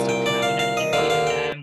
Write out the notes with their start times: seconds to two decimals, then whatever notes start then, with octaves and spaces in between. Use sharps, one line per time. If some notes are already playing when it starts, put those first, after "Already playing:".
Already playing: C2 A#2
0.09 G5
0.26 D5
0.42 F5
0.59 F5
0.77 D#5
0.93 D3 F5
0.98 D#2
1.10 F5
1.27 G5